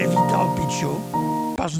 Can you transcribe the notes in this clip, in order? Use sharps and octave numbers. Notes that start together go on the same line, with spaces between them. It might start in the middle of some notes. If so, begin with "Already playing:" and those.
Already playing: C3 F3 A#3 D4
A#5
D#3 A#3 D#4 A#5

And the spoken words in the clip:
evitar el pitjor pels